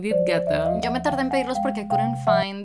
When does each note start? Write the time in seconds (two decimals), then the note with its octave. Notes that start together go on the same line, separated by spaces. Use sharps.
0.11 F3 C5 D5
0.29 C5 D5
0.47 D#2 D5 E5
0.58 E5
0.65 D#5 F5
0.83 F3 E5 F#5
1.07 F5 G5
1.19 B3
1.31 F#5 G#5
1.55 G#3 F5 G5
1.90 C3 F5 G5
2.27 F3 E5 F#5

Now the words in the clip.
did get them. Yo me tardé en pedirlos porque I couldn't find